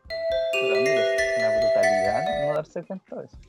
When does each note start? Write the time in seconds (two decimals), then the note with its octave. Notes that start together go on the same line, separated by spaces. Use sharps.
0.10 E5
0.32 C5
0.53 G4 D#7 F7
0.75 E5
0.86 A#6 C7
0.97 B4
1.18 E5 A6 B6
1.40 E5
1.62 E5
1.83 F#5 A6 B6
2.05 F#5
2.26 D5